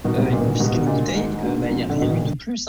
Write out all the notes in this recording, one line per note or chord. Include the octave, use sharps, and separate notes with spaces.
D2 B2 D#3
G#2 B2
A#2 D3 F#3 B3 D#4
B2
A#2
D#2 G#2 B2
A#2 D3 G#3 D#4 F#4
G#2 D#3
A#3 D4 F#4
F2
D3
B2 D#3 F#3
A#2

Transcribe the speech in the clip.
et confisqué nos bouteilles, bah, il n'y a rien eu de plus.